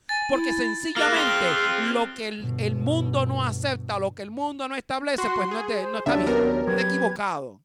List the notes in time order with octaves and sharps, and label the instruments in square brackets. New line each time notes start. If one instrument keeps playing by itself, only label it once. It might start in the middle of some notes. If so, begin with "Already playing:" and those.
[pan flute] G#5 [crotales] A6
[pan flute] E4
[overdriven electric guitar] A#3 [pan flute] G#4 [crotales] F6 F#6
[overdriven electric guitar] C4 F4 [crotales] G7
[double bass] G1 B2
[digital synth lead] F#4 [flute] C6
[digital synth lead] G#4
[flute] C5
[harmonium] D#2 F#3 G4 [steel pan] C#3 D4 [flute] D5 [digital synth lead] E5
[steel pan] B3 [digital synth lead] A#4
[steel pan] F#3 [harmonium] G4 B4 [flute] G#6